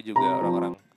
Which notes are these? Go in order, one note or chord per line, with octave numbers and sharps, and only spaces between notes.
C3 A#5
F3 C4